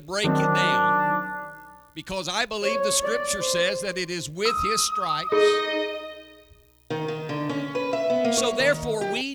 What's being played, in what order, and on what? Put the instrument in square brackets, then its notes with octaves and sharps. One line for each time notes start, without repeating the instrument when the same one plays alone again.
[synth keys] D#3 F#3 C4 [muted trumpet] D4
[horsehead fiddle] C#5
D5
C5
[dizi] D#6 [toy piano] E6
[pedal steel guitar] D#4 [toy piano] G#4 [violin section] D#5
[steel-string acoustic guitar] D#3
D#3
D3
C#4
B4
E5
B3
A#3
C#5
D#3
G4